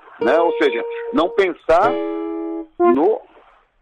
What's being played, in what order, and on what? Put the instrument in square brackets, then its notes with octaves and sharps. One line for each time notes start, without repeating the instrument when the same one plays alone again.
[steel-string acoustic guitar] A#4
E4 G#4 D5
[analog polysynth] F4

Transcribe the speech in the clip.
Né? Ou seja, não pensar no